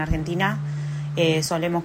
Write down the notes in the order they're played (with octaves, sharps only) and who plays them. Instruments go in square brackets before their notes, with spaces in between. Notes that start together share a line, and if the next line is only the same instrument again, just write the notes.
[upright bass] D3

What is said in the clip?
Argentina eh, solemos